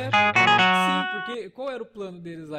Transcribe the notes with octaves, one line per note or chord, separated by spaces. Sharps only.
G#3 G#4
A#2 F#3 F#4
G#4
F#3 F#4